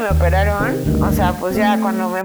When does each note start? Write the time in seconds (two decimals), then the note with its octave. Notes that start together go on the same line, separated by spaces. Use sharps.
0.10 D#2
0.60 C3 D#3 C4
0.85 G#1 D2 G2 D#3
1.50 A3 C4